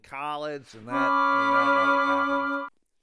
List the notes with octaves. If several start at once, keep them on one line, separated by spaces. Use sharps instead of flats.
C#4 B5 D6 F6